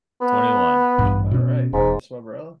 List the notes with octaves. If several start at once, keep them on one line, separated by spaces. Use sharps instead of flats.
B3
A1 G2
B2 C#4
E1 G#2